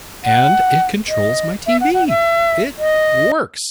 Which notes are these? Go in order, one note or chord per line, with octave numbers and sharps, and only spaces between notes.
F#5
D#5
E5
F#5
F#5
E5
D#5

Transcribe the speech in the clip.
and it controls my TV. It works.